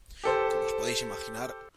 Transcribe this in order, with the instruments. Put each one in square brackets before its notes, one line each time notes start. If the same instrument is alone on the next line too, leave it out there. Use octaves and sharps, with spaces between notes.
[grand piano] G4 A4 C5